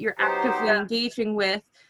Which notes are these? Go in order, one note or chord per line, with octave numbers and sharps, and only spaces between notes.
F#3 B3 D#4 G4 C5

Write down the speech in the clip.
you're actively Yeah. engaging with